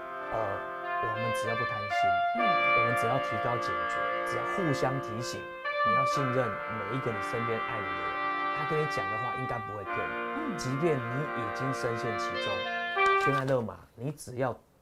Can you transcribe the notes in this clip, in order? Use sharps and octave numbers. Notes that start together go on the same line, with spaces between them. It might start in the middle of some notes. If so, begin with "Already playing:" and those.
Already playing: C3 F3
D4
F4
C5
D5
F5
F3 A#3 D4 D5
F5
C5
A#4
C5
C5
D5
D3 F3 D4 C5
A#4
G4
A#2 F3 A#3 D4 F4
D4
F4
G4
D5
C5
F4
G4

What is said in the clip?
呃，我们只要不贪心，嗯，我们只要提高警觉，只要互相提醒，你要信任每一个你身边爱你的人，他跟你讲的话应该不会骗你。嗯，即便你已经深陷其中，悬崖勒马，你只要